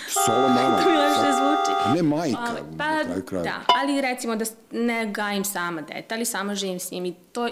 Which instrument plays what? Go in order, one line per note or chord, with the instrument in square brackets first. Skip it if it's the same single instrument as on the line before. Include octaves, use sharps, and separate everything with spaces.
[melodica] G4 G#4 F5
[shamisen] F5 B5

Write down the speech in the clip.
Solo mama. to mi lepše zvuči. A ne majka, pa, kraju kraju. Da, ali recimo da ne gajim sama dete, ali sama živim s njim i to